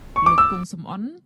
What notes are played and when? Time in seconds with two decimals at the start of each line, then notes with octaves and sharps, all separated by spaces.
0.16 C#6
0.26 D6
0.38 E6